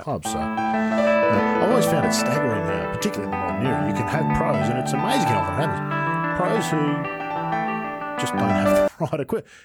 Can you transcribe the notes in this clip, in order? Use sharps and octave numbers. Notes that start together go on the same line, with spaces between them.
A2 G5
E4
A2 G5
A3 E5
A2 E5
D5
E4
A2 B4
B4
B3 A4
A2 B4
E3 D5
A2 G5
B3 E5
A4 D5
D4 B4
E3 A4
G3 B4
A4
D4
G2
A5
B3 G5
G2 E5
D3 A5
G5
G2 A5
B3
D2 A5
B3
D2
E5
D3 G5
D2
G5
B3 A5
D3 G5
E4 A5
D3 A5
G3
D3
E4
E3
D4
A5
E3
E5
B3 G5
E3
D4
G4 G5
D4 G5
A5
E3 G5
A3 G5
G4
D4
D4
B3
G2 G5
G3 E5
D4 D5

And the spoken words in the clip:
clubs. So uh, I've always found it staggering how, particularly in the modern era, you can have pros, and it's amazing how often it happens. Pros who just don't have the right equipment.